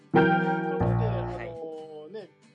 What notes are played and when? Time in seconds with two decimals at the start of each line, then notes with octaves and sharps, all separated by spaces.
0.14 E3 F#3 A#4 G5 F6 G6
0.80 A#1